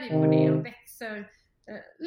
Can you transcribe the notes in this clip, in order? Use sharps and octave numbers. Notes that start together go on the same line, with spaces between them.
C3 D#3